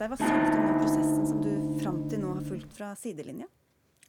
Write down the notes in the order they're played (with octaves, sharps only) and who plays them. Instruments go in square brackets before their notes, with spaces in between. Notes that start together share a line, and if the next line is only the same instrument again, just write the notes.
[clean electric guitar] D2 D#4 E4 E5 A5